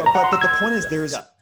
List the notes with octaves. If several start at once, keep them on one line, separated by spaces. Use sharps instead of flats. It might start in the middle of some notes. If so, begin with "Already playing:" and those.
A#5
F#5
C6
E6
G#6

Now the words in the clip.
But but, but the point is, yeah, there's yeah.